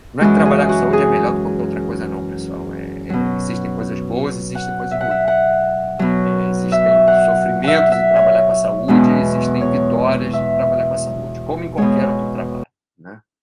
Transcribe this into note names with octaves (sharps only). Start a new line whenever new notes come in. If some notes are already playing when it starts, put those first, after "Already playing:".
F#2 E3 G#3 F#4
G#4
F#4
G#4
B2 F#3
F#5
E5
F#5
E5
F#5
B2 F#3
E5
F#5
E5 F#5
E5
C#5
E2 B2 G#3 F#4
C#5
E5
B2 G#3 C#5